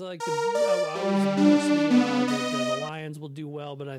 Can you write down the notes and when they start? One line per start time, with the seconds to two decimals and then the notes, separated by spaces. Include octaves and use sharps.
0.20 A#4
0.55 D5
0.95 G3
1.37 D4
1.90 B3
2.28 D#5